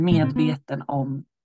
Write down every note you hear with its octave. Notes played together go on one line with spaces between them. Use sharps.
A#2 G#3
C4
B3